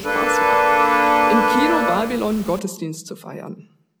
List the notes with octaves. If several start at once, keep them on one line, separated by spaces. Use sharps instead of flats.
A#3 D4 A4 B4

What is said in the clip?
Spaß macht. Im Kino Babylon Gottesdienst zu feiern.